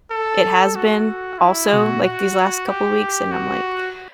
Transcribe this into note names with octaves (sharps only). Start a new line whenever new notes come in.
A4
F#4
E4
F#4
F#4
G4
F#4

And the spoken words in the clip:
it has been also Mhm. like these last couple weeks and I'm like